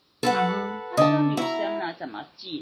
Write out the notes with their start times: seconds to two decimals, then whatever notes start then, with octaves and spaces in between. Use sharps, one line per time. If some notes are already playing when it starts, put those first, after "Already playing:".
0.23 A4 B4 F#5
0.97 D3 D#5 A5
1.37 E4 F#4 A#5